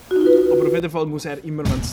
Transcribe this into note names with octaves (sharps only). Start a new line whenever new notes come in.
F#4
D#4
F4
B4